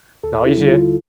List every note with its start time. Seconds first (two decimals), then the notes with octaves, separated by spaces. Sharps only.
0.23 D#2 A4
0.45 E4
0.57 D3 G3
0.68 F4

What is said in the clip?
然后一些